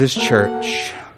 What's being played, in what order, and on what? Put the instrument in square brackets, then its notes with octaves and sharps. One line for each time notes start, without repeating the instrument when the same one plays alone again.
[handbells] A3 A#4 A#5 [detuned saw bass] A#3 [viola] F#4 F#5 [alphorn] A4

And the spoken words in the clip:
his church.